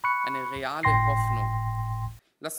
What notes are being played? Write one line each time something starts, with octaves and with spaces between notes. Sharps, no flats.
B5 C#6 F#6 C#7
G1 A2 G5 C6 A#6 C7